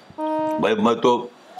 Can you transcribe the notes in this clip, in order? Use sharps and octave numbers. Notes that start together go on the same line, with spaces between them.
D#4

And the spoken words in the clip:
بھائی میں تو